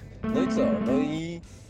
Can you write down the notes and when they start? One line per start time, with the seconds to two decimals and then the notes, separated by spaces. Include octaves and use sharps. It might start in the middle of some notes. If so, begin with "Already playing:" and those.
0.24 A3
0.36 C4
0.46 A3
0.57 C4
0.65 A3
0.72 G#3
0.81 A3
0.89 C4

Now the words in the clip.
No i co? No i